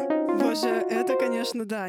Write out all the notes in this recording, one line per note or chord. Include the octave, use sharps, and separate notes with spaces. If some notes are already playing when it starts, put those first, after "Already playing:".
Already playing: C4 C#4 F4 F#4
D#4
F4
C#4
D#4
F#4
F4
F#4
C5
A#4